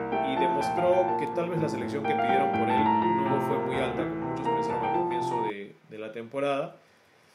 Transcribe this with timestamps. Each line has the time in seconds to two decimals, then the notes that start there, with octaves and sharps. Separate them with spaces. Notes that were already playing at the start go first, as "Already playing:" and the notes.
Already playing: C2 A#3
0.12 A3 G5
0.37 F3 A5
0.60 A#2 G5
0.77 F5
0.85 A#2
0.92 G5
1.08 A#3 A5
1.32 F3
1.57 A2
1.81 A2
2.04 A#3 G5
2.18 F5
2.29 G3 G5
2.53 A2 G5
2.70 A5
2.77 A2
2.86 A#5
3.02 F3 A#5
3.26 C3
3.49 A#3
3.73 D2
3.97 E3
4.21 C3
4.45 A#3 A#5
4.70 C2 A5
4.83 G5
4.94 F3 A5
5.11 A5
5.18 C3
5.31 A#5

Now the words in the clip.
y demostró que tal vez la selección que pidieron por él no fue muy alta como muchos pensaron al comienzo de, la temporada.